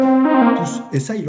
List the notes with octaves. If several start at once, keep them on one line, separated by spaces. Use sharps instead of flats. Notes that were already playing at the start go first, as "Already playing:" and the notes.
Already playing: C4
D#4
C4
A#3